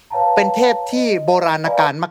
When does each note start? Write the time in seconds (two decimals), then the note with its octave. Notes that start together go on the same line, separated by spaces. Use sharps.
0.11 B4 C#5 F5 G5 A5 A#5
0.92 D#5
1.64 B4 D5 F5 G#5 A#5 B5